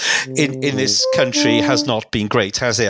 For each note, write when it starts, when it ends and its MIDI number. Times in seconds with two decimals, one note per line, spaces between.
0.24 0.69 48
0.72 0.91 44
1.02 1.26 72
1.34 1.87 62